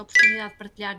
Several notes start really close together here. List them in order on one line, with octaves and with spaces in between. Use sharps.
B6 G#6 D7